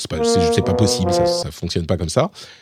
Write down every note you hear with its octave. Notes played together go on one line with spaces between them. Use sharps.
A#3
B2
F3